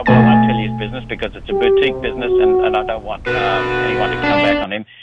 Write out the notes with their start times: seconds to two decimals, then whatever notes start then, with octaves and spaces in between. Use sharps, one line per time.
0.06 B2 A3 G#5 A6
1.51 G4
1.82 C3
2.24 F#4
3.27 B2 D3 A#3 F#4 B4
4.24 D4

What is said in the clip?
Well, I won't tell you his business because it's a boutique business, and and I don't want um, anyone to come back on him.